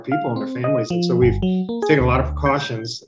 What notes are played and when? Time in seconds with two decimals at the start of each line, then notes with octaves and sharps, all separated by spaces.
0.12 F5
0.36 C4
0.64 D#5
0.90 F3
1.22 G1
1.42 F#3
1.69 A#3
1.82 G#4
2.00 D2
2.46 G6